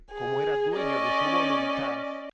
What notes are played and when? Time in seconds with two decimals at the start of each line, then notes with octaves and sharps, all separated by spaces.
0.10 G#4
0.76 C#4 D5 D#5